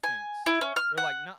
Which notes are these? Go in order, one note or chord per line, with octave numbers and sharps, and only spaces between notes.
G#5
E4
C#4
F6
F#5